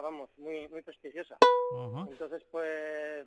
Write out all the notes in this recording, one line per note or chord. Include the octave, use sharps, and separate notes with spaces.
B4